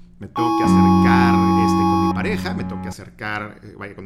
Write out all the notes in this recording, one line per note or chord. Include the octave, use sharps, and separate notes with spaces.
E4 G#5 C#6
F#2